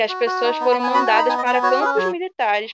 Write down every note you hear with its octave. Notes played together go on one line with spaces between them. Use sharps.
F#4
F#4
D#4
B3
B5
B3
G#5
F#4 B5
G#5
D#4
B5
B3 G#5
D#5
B3 F#5
G#5
F#4 C#5
C#4 G#4 B4
F#3 C#5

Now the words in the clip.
as pessoas foram mandadas para campos militares